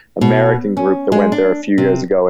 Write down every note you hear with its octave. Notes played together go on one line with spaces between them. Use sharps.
B2
C#4
G#3
D4
C3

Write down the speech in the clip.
American group that went there a few years ago